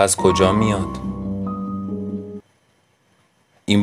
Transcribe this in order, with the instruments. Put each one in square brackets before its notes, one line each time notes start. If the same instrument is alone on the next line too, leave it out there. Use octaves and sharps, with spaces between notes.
[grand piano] C2 A#5
C#6
C2 C#6
C6
G3 C#6
C2
G2
G2
G2 D#6
G2
G#3
G#3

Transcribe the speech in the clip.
از کجا میاد؟ این